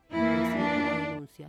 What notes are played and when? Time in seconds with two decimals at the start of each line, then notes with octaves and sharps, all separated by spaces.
0.12 F2 E3 A#3 E4
0.57 D4